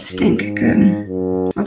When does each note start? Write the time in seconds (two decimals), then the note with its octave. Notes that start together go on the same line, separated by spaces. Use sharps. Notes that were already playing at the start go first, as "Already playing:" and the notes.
0.10 F#2
0.42 G#2
1.08 F#2